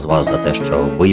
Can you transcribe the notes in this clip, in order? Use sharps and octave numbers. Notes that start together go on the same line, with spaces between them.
E3
E3 D#5
A3
C#3
A3